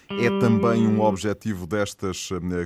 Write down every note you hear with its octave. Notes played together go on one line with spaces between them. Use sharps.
G3